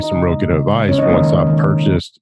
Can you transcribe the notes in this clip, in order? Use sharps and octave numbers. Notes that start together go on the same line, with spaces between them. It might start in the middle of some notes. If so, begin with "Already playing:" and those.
Already playing: D#4 D#5
C#3
G#3
C#3
G#3
C#3 C#4 C#5
D#4 D#5
G#3 A#3 A#4
D#3 D#4
B2
D#3 G#3 D#4
B2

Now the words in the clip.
some real good advice. Once I purchased